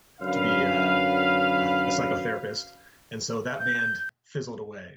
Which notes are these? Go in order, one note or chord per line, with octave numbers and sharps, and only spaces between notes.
F#2 D3 B4 F5
G6